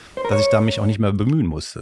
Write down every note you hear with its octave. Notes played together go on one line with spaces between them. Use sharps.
C5
A#4
C#5